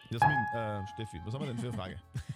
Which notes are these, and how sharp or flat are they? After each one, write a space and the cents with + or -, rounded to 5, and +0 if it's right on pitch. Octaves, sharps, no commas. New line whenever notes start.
G#5 +15